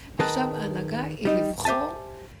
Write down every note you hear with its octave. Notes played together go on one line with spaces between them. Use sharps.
D#3 G#4 A#4 B4 A5
G3 D#4
G4 C5 E5 G#5 A5